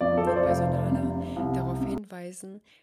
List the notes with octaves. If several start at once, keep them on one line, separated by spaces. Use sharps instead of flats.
F2 D5
A4
C5
D5
F1 F5
C3
C2
C3